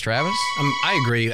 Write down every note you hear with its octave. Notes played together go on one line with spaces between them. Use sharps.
B5 C#6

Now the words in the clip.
Travis, Um, I agree.